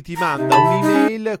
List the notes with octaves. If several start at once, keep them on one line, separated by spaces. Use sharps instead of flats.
A#5
C3 D#4
A5 B5
E5
D#4
C#4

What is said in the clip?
ti manda un'email